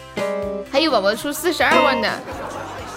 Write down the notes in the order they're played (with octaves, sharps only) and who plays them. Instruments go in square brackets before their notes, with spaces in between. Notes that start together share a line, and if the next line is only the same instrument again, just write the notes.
[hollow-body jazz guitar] G3 G#3
D#4
[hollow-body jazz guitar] B3 C#4 [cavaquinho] C5 D#5 A#5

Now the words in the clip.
还有宝宝出四十二万的。